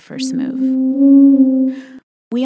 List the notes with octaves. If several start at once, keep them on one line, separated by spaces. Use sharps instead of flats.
C4
C4
C#4
C4